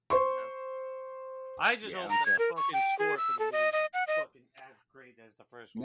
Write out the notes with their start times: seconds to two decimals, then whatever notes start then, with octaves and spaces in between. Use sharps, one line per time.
0.10 C5 C6 C#6
2.10 A#5
2.26 G#6
2.39 A#4
2.56 C#6
2.73 G5
2.99 G#4
3.17 E6
3.39 A4
3.52 D#5
3.72 D#5
3.94 F#5
4.07 D#5